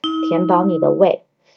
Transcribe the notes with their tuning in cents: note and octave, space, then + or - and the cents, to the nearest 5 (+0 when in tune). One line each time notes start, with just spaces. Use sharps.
D#4 +45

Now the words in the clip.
填饱你的胃。